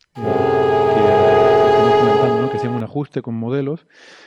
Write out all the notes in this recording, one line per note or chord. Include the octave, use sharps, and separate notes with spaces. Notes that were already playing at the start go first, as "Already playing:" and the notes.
F#2 A2 C3 G#4